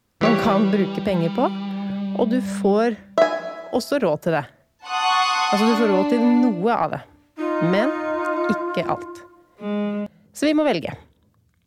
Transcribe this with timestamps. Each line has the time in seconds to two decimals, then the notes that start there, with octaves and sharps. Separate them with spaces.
0.21 E3 G3 G4 C#5
3.18 E5 G#5
4.85 F#5 A5 C6 C#6 D#6 F#6
5.71 D4
7.38 D#4 F4
9.60 G#3